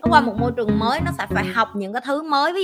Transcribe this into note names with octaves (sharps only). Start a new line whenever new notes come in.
F2 C#3 A#3
F2 C#3
F2 C#3 G#3
F2 C#3
F2 C#3 F#3